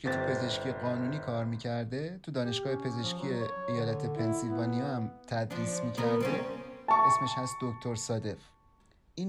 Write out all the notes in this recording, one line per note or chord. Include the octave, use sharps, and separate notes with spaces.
G1 C4 G4 A6
G4
C#4
F3
F#3
C#5
D3
E4
B3
F3 D4
A#2 B3 A#4
G3 C4 C#4
A5 C#6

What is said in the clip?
که تو پزشکی قانونی کار می‌کرده تو دانشگاه پزشکی ایالت پنسیلوانیا هم تدریس می‌کرده اسمش هست دکتر صادف این